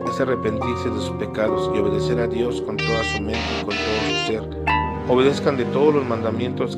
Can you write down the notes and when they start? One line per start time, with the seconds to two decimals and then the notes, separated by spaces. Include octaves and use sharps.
0.01 C#5 C#6
0.61 F#3 A#5 D6 D#6
1.48 F#3
2.79 G4
3.34 F#2 A#2
3.71 A3 B3
4.10 F4
4.68 G3 G#3 B3 A5 B5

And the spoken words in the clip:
es arrepentirse de sus pecados y obedecer a Dios con toda su mente y con todo su ser. Obedezcan de todos los mandamientos